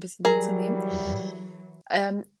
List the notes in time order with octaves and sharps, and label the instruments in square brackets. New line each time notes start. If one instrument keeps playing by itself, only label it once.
[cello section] E3 F#3 [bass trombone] G3 [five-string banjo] G#4 A#5 [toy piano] A#4